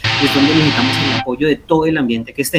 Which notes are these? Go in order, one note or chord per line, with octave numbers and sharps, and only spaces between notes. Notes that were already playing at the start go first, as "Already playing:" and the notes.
A2 C3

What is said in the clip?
es donde necesitamos el apoyo de todo el ambiente que esté.